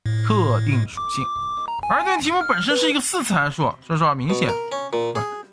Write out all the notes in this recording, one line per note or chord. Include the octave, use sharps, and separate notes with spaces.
A2
D6
A#5
G#5
F6
B4
B2
A#4
C#4
A#2
G#4